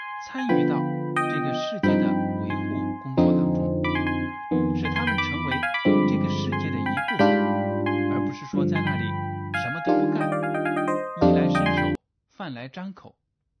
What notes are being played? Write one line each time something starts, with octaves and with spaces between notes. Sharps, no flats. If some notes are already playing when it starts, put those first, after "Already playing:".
Already playing: G#5 C6
G#5
D3 F3 B3 F4 G5 B5
D#5 G5
G2 F3 C4 D#4 G5 B5
G#5 C6
F2 D3 F3 C4 D#4
B5 D6
G#5 C6
G#5 C6
F2 D#3 B3
G#5 C6
G#5 C6
G5 B5
B5 D6
G5 B5
F5 G#5
B5 D6
G2 D3 F3 G#3 C4
G#5 C6
G5 B5
F5 G#5
G5 B5
G#2 G3 D4 F4 G5 B5
G#5 C6
G2 D3 F3
G#5 C6
G5 B5
F5 G#5
D#3 G3 D4 F4
D#5 G5
D5 F5
F5 G#5
D#5 G5
F5 G#5
D#5 G5
C5 D#5
F2 D3 G3 D4 F4
D#5 G5
G#5 C6
G5 B5